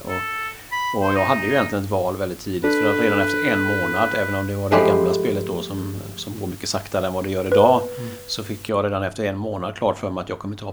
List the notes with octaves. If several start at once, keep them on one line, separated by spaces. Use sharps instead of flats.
A4
B5
C5
D#4
D4 A4 B4
F3 G#3 A3 G4 B4 C5
B4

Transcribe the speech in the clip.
Och, och jag hade ju egentligen ett val väldigt tidigt. För att redan efter en månad, även om det var det gamla spelet då som, som går mycket saktare än vad det gör idag. Så fick jag redan efter en månad klart för mig att jag kommer inte ha